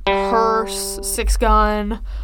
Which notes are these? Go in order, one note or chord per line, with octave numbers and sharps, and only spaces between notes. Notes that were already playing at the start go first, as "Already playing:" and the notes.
G3